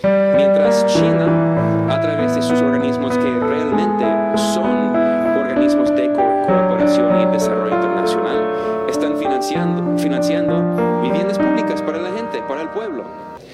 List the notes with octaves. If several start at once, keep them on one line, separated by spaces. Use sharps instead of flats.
G3
G3
A#3
E3
E3
A2
E4
B3
B3
B3
B3
A4
G#3
E4
G#3
B3
E4
E4
D4
D4
G4
F#3
D4
F#3
A3
F4
A3
A3
A3
D4
G4
F3
D4
D4
F3
A#3
G3
D#4